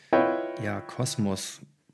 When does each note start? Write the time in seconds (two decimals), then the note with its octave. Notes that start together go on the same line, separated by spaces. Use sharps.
0.13 E4 F4 B4 C#5 D#5 G5